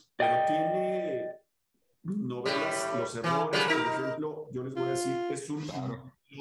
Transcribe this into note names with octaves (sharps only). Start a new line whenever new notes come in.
D5 D#5 G5
A2 G3
E3
C#3 F#3 G3
D#4 A#4
F4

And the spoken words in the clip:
pero tiene novelas, Los Errores, por ejemplo, yo les voy a decir, es un